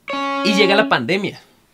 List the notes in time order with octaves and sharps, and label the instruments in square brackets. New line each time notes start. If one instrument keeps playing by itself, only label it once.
[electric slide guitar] C#4 C#5